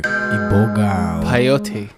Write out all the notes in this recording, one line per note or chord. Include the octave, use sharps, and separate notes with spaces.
B2 G#3 G6